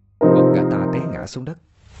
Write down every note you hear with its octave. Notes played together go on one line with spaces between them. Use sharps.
C3 F3 C4 D#4 A#4